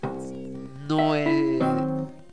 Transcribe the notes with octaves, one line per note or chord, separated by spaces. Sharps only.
C2
E5
E4
D#3 F#3 C4